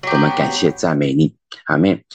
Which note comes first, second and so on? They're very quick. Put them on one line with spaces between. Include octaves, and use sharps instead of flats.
F#3 G4 A3 B3